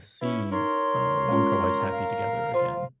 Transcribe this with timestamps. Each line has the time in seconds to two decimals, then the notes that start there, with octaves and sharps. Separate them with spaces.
0.21 C#4 E4 B4
0.52 D#4 A#4 C#5 C6
1.28 G#3 C#4 F4
1.92 F5
2.54 F4 C5 C6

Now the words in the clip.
to see uh, Wong Kar Wai's Happy Together again,